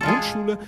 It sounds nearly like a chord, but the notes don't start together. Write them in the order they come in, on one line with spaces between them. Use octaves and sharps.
A4 F4 G#3 G#4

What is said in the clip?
Grundschule